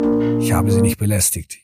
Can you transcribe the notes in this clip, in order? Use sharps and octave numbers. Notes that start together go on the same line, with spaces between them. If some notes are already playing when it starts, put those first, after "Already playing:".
Already playing: A#3 D4
A#2
A#3